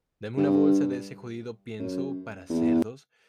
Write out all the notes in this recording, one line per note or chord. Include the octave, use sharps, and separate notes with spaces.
G2
F#2
E2